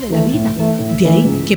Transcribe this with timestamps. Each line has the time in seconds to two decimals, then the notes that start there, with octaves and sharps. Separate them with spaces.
0.10 E3 A3
0.33 A2
0.56 E3 A3
0.79 A2
1.01 E3 A3
1.24 C#2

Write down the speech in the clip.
de la vida, de ahí que